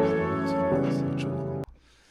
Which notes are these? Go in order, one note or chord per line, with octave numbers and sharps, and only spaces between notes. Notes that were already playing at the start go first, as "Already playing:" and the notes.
Already playing: F#2 E3 A3 A4 C#5
C#3 E3 G3 B3